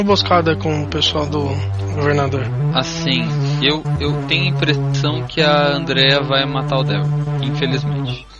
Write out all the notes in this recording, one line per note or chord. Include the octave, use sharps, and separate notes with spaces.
G2
E2
F#2
E2
F#2
G2
G2
A2
B2
D3
E3
D3
C#3
D3
E3
D3
E2
D3
C#3
B2
E3
E3
D3
D3
C#3
D3
E3
D3
D3
C#3
B2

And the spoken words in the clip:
emboscada com o pessoal do governador? Assim, eu, eu tenho a impressão que a Andrea vai matar o Daryl, infelizmente.